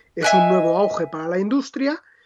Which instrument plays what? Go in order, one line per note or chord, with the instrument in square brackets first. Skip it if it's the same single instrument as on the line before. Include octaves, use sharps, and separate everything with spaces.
[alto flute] D#5 [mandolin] E5 G#5 F#6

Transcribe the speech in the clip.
es un nuevo auge para la industria.